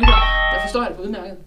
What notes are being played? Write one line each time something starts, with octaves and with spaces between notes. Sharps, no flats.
D#5 G5 A5 C#6 E6